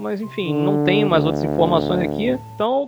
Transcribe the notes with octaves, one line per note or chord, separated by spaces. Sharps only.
D3
D2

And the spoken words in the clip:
mas enfim, não tem mais outras informações aqui. Então,